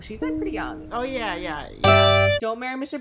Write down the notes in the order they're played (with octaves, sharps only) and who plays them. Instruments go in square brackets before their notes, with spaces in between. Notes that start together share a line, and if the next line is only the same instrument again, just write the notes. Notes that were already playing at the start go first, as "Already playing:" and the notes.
[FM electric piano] D#4
[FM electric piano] G2 [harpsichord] G4 E5 [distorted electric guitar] D5